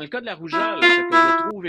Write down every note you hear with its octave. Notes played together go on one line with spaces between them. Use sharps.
E4
F4
E4